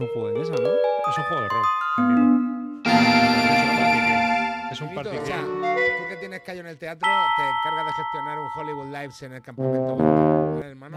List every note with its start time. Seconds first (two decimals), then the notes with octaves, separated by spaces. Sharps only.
0.01 A#4
0.35 G#4
0.53 B4
0.65 D5
0.84 G#5
1.04 D#6
1.16 A6
1.50 C6
1.64 D#6
1.81 F6
1.98 B3
2.17 D4
2.86 E2 A#2 A#3 G4 F5 A5 D7
5.13 D#2 A#2 D3
5.30 D3 F#3 F#4
5.62 F5
5.75 B4
7.03 A5 A#5 E6 B6 G7
9.58 C3
9.98 D#2